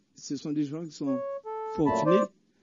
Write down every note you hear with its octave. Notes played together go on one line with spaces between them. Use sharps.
C#5
A4
F#2 A#2 A3 A5 B5
C5 D5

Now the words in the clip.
ce sont des gens qui sont fortunés.